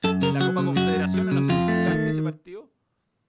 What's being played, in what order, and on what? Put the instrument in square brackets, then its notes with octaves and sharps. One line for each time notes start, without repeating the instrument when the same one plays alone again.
[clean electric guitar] F#2 A4
C#3 A#4
F#3 F#4
C#3
F#2 F#4
F#2
F#3
C#3
F2 F4
A3
D#3